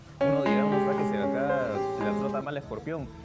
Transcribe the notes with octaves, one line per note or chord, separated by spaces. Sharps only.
C#4
G#3
G4
G#3
C#4
C5
G4
G#3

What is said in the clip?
Uno dirá, uno está que se acá la trota mal escorpión.